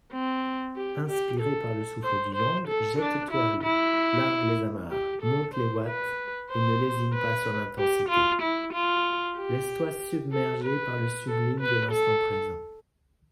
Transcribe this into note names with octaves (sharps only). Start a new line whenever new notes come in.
C4
G4
G4
A4
C5
C5
A4
D4
E4
E4
G4
A4
C5
B4
C5
B4
G4
F4
E4
F4
G4
A4
B4
A4
B4
A4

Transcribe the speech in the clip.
Inspiré par le souffle du yang, jette-toi à l'eau, largue les amarres, monte les watts et ne lésine pas sur l'intensité. Laisse-toi submerger par le sublime de l'instant présent